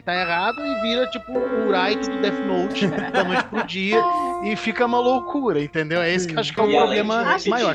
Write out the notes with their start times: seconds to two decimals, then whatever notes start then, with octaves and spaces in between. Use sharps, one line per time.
0.15 E6
0.60 E5
1.35 C4 C#4 A4 B4
3.92 F4
5.96 F#5
6.57 G#3